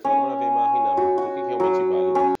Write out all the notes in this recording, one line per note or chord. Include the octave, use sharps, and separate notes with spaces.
C#4
F#4
F#4
F#3
C#4